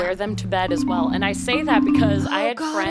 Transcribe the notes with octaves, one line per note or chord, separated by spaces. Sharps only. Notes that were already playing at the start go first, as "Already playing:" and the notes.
A2 F#3
D4
C4
A#3
C4
F#2 F#3
D#4
D4
C4
D4
F#2 D3 F#3 C4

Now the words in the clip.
wear them to bed as well. And I say that because I oh had God, friends.